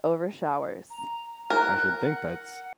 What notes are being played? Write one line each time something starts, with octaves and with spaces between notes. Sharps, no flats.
A#5
A#4 F#6
F#5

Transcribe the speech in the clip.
over showers. I should think that's